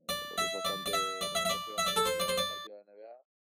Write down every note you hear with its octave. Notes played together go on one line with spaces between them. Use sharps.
D5
E5
D5
D5
E5
D5
E5
E5
D5
E5
D5
A4
C5
D5
C5
D5